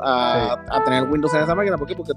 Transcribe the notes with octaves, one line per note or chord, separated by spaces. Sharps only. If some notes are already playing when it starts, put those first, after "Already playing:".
E4
A4
B4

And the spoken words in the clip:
a, tener Windows en esa máquina. ¿Por qué? Porque